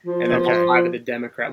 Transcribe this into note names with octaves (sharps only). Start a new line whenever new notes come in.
F3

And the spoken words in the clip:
and then okay. all five of the Democrat.